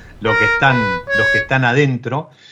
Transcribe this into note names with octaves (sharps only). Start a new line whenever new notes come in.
A#4
B4
C#5